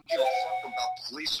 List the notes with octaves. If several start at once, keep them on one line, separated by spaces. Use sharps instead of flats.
E5
C5
G5
F#5